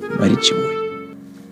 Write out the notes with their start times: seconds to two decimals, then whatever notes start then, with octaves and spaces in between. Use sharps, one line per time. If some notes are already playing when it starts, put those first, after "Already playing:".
0.01 G#4
0.10 A#4
0.18 G4
0.27 F4
0.35 A4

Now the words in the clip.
മരിച്ചുപോയി.